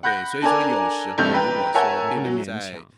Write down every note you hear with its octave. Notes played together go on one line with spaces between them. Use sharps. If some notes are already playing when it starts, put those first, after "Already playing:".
F#5 B5 F#6 G6 A#6
D4 A4 A#4 D5 G#5 A#5
A1 G2 C3 A3 G6 F7
B4 G5 A#5
A#4 C#5 E5 F#5 G#5 A5
F#3